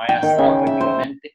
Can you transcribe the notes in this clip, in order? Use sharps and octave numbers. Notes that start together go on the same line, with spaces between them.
G5
D#3
C#3
E5
C5